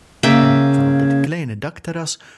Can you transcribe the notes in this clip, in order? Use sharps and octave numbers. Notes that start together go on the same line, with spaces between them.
C#3 A#3 E5 G5